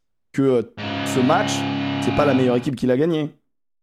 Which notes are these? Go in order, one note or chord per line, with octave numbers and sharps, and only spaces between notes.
G#2 C#3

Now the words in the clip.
que ce match, c'est pas la meilleure équipe qui l'a gagné.